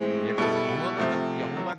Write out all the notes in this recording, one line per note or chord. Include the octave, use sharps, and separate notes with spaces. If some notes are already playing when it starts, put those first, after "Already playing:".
Already playing: A2 E3 G#3 C4
B2 G3 B3 E4 A4
C3 F3 A3
F#3